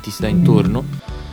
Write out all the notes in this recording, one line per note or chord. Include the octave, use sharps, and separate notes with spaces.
F#3
F3
C#3